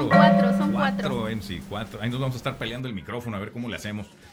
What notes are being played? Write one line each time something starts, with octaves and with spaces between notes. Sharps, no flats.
E3 F3 G3 C#5 F5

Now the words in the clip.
Son cuatro, son cuatro. Cuatro MC, cuatro. Ahí nos vamos a estar peleando el micrófono a ver cómo le hacemos.